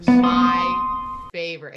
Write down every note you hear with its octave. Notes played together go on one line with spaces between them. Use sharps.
B3
C6 D#6